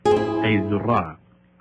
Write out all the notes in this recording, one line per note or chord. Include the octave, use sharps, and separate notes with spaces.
G#4
C4
E4